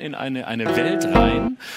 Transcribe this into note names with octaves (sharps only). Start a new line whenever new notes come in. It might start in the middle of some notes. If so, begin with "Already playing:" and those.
E3 F#3
G1 A#3 C4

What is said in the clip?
in eine, eine Welt rein,